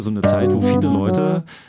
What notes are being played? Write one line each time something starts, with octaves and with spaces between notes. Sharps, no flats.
G2 D#5
F#4
B3
C#4
F#3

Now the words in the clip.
so eine Zeit, wo viele Leute